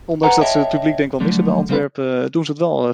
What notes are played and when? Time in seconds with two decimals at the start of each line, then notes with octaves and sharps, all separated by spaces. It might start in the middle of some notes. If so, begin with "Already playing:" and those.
0.23 A4 B4 C5 F#5 G#5 A#5
0.41 C#5 D#5 E5 G5 A5
1.20 D3 F3 F#3 A3
1.69 C#3 G3 C4 E4 F4 B4